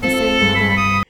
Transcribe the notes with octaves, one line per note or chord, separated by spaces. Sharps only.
C4 F4 A4
G2
B5
D#6